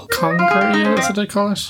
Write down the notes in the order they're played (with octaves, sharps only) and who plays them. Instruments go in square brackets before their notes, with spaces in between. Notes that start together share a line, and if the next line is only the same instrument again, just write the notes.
[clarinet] A#4
C5
C#5
D#5
[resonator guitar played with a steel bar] F4 [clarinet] F5
[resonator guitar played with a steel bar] G#4
G4
[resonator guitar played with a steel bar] D#4 [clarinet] D#5
[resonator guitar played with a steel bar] C#4 [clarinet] C5
[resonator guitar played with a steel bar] C4 [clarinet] D#5
[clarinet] F5